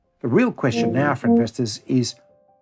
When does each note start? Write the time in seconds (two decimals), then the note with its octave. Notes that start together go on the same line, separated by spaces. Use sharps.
0.71 A2 F3 A#3
1.24 A#3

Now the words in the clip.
The real question now for investors is